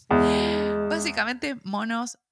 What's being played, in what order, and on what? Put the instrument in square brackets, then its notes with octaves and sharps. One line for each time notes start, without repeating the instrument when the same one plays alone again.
[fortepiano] E2 [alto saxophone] G#3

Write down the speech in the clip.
Básicamente monos